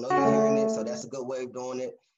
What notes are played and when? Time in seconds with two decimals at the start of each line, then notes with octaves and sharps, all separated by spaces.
0.10 F#4
0.18 C#4
0.25 A3